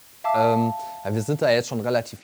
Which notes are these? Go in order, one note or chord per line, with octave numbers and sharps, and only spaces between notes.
E5 F5 A5 D6 E6